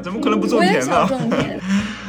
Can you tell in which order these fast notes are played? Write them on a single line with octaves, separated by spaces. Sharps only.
D#4 C#4 F4 A4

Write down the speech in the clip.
怎么可能不种田呢？种田。